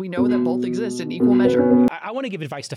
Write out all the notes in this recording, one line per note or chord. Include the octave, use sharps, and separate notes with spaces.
B2
B2
B3
C#4
B3